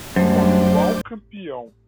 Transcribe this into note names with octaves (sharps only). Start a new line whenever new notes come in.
F#2 F#3 G3 A3 D4 C5
D6 G6